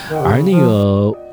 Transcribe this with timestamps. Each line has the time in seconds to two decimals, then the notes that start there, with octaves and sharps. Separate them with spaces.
0.10 D#3
0.21 C3
0.30 C#3
0.50 F3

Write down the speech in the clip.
而那个